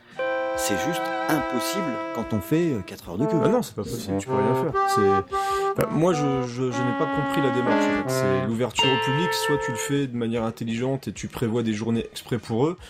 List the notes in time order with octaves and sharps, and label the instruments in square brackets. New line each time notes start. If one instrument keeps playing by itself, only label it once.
[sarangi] E4 [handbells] C5 [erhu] G5
[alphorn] A3
[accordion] G2
C3
G4
G4
A3
B3
[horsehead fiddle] C#4
[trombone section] G#3 D4
C3
[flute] A4 [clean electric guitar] C5 A#5